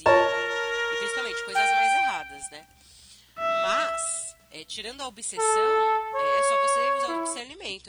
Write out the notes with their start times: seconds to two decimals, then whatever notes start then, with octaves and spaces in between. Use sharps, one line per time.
0.06 A#4 C#5 A5
1.55 G5
3.38 E5
5.38 A4
6.16 C#5
7.08 E4